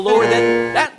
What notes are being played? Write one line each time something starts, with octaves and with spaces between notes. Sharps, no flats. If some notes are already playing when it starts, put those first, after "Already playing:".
B3
G#3
A#2